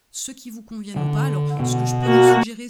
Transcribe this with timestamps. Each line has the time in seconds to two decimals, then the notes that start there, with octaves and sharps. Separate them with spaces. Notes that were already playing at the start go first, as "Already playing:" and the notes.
0.96 D3
1.60 B2
2.04 A#3 F#4